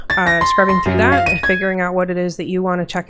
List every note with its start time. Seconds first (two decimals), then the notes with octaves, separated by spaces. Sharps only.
0.10 A6
0.27 A#6
0.41 C6
0.69 C6
0.86 F#2
1.12 F5
1.26 D#7
1.43 G#6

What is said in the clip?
uh, scrubbing through that and figuring out what it is that you want to check